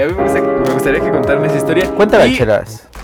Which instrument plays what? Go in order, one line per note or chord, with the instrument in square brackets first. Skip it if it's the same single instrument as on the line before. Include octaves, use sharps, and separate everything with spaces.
[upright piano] C#3 E3 G#3 C#4 F4 G4
C#3 E3 G#3 C#4
C#3 E3 G#3 C#4 E4
D#4
E4
C#3 E3 G#3 C#4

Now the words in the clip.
A mí me, gusta- me gustaría que contaran esa historia. Cuéntala, Y chelas.